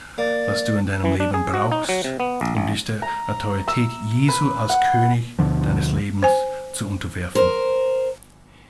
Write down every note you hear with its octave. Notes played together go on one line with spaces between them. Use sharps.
A#3 D5
E3
D4
G#4
F#4
D#4
F#3
C3
B3
A#1
A1
A#5
E6
B4
F#5
D2 B2 D3 F3
C5 G#5
A#4 C5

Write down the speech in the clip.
was du in deinem Leben brauchst, um dich der Autorität Jesu als König deines Lebens zu unterwerfen.